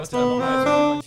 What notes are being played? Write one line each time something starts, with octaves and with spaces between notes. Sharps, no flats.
B3
C4
D4